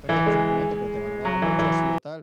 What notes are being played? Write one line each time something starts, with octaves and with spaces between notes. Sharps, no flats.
E3
G#3
F#3
E3
E3